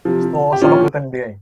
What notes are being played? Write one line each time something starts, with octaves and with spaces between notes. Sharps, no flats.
C3 F3
G4
A#2 F3 C#4 F4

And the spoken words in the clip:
στο, σε ολόκληρο το NBA.